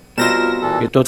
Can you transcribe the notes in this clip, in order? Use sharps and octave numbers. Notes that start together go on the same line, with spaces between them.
B2 G3 C4 D#4 F4 A#4 A#6 E7
A#2 E3 A4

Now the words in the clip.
И тот